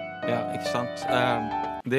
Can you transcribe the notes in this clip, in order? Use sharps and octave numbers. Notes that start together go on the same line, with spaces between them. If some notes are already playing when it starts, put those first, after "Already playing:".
Already playing: G2 D3 F3 E5 F#5
G2 D3 F3 D#5
D5
G5
D2 D3 G3 E5 F#5
G5
F#5 G#5
G5 A5